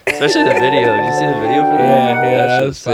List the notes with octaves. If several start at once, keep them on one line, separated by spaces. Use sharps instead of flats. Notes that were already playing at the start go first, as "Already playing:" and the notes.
D3
F#2 A5
F#2
F#3
F#2
D2
D3
D2
A3
D3 G5
D2
A#3
G3
D#3 F#5
G2
F#5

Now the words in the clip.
Especially the video. Did you see the video for that? Yeah, yeah, that, shit was sick.